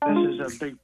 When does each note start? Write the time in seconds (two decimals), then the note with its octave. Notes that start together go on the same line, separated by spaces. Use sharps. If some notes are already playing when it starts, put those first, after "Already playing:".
0.02 D4
0.09 G#3
0.16 F4